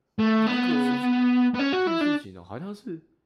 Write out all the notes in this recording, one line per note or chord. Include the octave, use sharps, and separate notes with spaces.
A3
B3
B3
C#4
F#4
E4
D4